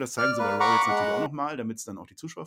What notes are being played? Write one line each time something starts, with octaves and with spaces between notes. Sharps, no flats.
D5 F6
A#3 B4
F#5 A#5 B5 C#6 D6
G#3 F#5